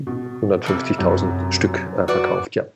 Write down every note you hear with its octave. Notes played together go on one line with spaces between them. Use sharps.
B2
F2 C3
F#2
F#4 B4 D5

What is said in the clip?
150.000 Stück äh, verkauft, ja.